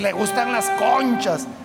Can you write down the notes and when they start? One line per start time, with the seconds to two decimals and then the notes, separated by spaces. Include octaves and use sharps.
0.15 G4 G5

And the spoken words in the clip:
le gustan las conchas,